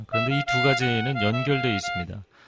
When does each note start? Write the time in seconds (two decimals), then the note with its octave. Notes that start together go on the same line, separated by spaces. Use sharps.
0.12 E5
0.30 F5
0.47 F5
0.80 F#5
1.14 F5
1.32 E5
1.49 F5
1.83 F5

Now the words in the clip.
그런데 이 두 가지는 연결되어 있습니다.